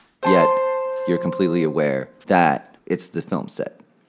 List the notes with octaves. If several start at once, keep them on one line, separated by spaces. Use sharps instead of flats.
C5 A5 C6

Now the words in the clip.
Yet you're completely aware that it's the film set,